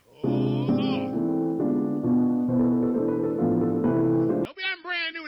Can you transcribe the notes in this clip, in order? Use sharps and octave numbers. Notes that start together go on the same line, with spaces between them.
C3 G#3 D4 F4
G#2 G#3 C4 D5
E3 A3 C4
D3 G#3 B3 D4 F4
B2 B3 D4 F4
B2 B3 E4 C5
A4
B4
A4
E3 A3 D4 C5
B4
B4
A4
A2 F3 B3 D4 F4
A4
C3 E3 A3 C4 E4 B4
E3 G#3 D4 F4 C5